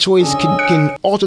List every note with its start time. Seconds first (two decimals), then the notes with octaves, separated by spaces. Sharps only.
0.21 C#3 C#4 D4 A4 C#5 D#5 G#5 E6
0.59 F#6 C#7 D7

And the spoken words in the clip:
choice can, can alter